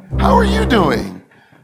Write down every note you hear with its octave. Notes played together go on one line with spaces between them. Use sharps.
C2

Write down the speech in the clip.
how are you doing?